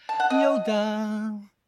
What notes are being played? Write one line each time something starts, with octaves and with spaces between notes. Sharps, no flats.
A5
F#5
D#5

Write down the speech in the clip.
又打